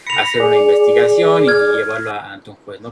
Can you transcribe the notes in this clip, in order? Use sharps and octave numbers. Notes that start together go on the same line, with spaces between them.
B5 A#6 C#7 F7
G#4 D5
F6 G#6